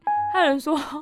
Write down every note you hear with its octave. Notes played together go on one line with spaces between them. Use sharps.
G#5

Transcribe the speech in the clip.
还有人说，